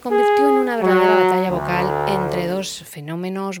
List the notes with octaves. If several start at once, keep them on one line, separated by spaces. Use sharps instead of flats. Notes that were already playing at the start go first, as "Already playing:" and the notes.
G#4
F#3
D2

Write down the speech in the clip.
convirtió en una verdadera batalla vocal entre dos fenómenos